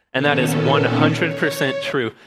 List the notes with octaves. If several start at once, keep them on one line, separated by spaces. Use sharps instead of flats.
A#2 D#3 B3 C#4 A4
C#5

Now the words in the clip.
And that is 100% true.